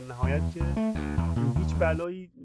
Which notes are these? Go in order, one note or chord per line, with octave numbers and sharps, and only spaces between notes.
E2
C#2
A3
D2
E2
A#2
D#2
E2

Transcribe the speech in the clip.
نهایت که هیچ بلایی